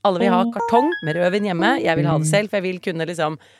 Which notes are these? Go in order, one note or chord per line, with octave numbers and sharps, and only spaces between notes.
A#3
A#4
A5
G#6
E4
D3
D#3